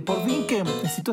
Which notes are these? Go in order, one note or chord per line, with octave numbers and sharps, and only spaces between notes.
F#3 A3 C5
E2 D#4 B4 D6
D5 A#5 C#6
B2 A#3 A4 B4 C5
A#4 F#5 A#5